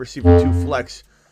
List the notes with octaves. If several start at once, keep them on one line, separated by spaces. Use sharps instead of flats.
F2